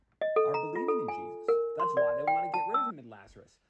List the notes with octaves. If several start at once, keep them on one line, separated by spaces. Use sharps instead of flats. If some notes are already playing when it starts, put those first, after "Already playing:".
D#5
A4
A#5
F4
A4
G#5
A#4
C6
D5
G5
A5
E6